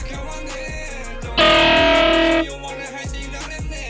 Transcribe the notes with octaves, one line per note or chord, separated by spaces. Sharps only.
E4 D#5